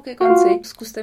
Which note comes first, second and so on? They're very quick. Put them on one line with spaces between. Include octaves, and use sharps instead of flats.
F#4 F5 F4